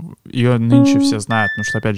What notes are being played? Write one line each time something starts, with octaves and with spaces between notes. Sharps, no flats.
C#4
A6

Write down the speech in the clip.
ее нынче все знают, потому что, опять